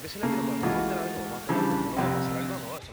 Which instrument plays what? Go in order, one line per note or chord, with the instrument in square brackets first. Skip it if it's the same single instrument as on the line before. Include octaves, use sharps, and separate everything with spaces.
[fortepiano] C#3 A3 A#3
E3 G#3 A3 F4 F#4
C#3 E3 F3 G3 D4
C2 F2 C3